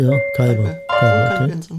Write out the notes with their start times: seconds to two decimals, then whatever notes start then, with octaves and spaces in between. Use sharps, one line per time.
0.08 C#5 C7
0.89 D5 F5 C6